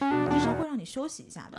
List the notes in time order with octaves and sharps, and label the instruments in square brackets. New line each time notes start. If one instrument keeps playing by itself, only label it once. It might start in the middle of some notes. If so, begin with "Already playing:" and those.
[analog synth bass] C#4
[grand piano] B2 [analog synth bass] D4
[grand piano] E2 [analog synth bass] D4
[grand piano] B2 [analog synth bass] A#3